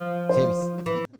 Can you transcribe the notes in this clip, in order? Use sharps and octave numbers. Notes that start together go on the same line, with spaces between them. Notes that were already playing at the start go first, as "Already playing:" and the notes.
Already playing: F3
C5
E3